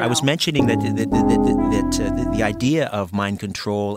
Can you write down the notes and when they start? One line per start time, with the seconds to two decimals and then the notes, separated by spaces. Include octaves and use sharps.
0.59 G#2 C#4
1.11 F1 G#3 C4 D4
1.58 E4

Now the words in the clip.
I was mentioning that that that, that, that uh, the, the, idea of mind control